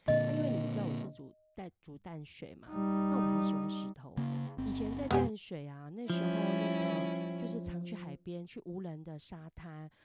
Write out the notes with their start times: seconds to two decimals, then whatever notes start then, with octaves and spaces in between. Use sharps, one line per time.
0.08 A#2 D3 D#5
2.71 G3 D#4
4.17 C#3 A#3
4.58 G1 C4
5.11 F2 B2 G#3 B3 G4 G#5
6.10 F3 G3 C#4 E4